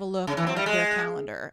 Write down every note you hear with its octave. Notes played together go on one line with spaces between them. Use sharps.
C#3
E3
C4
G3
G#3